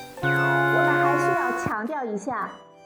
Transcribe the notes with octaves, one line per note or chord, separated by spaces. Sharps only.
C#3 F4 F#5
F#4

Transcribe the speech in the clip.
我们还需要强调一下，